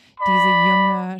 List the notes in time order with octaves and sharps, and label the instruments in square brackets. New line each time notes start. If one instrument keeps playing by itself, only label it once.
[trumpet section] D5 B5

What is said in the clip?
Diese junge